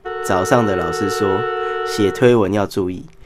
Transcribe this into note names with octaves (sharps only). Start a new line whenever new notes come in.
F#4 A4 A#4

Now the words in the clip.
早上的老师说，写推文要注意，